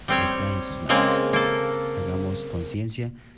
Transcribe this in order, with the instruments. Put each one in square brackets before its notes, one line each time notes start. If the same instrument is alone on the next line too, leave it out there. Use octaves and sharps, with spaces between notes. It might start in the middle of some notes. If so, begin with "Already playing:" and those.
[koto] G3 C4 C#5
C#3 G#3 A#3 C4 A#5
A#3 A4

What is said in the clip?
está en sus manos. Hagamos conciencia